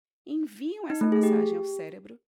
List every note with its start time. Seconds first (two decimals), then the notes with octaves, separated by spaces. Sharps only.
0.90 D#4
1.01 A3
1.12 G#4
1.23 G4